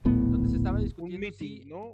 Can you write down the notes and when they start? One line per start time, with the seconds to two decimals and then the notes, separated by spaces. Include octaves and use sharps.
0.05 D1 A#1 A2 B3